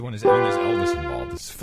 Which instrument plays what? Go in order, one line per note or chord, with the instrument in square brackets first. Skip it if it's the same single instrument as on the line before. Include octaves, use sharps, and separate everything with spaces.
[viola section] F4 [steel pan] G4 B4